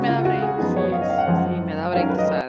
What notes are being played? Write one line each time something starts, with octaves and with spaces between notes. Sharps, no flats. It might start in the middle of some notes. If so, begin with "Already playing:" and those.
Already playing: C#3 G#3 C#4 F#4
F4
F#4
G#4
F#2 F3 B3 D#4 G#4
C#5
F5
D#5
F5
F#5
F#2 F3 G#3 C#4
D#3 F#3 C#4 F5
A#4
B4
D#5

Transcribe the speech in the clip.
me da break, si, si me da break, tú sabes,